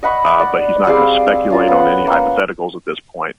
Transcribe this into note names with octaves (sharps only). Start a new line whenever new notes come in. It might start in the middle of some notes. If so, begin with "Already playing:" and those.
D#5 F#5 B5 C#6
D5 F#5
G3 C4 G#4 F5
C#4 F4 A#5
B3 F#5
A#3